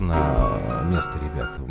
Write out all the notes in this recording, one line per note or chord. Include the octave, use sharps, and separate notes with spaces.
C3 D#3 F#3 A#5
C#6
D#6
F6
E6
F6